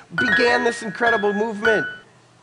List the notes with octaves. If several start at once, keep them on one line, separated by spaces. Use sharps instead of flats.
F#6
A#6
G#6
A#6
G#6
F#6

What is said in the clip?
began this incredible movement.